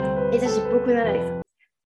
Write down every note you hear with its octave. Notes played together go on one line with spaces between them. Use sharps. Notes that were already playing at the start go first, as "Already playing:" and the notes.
Already playing: D2 C3 G3 C5
B4
A4
B4
B4
F2 C3 F3 B4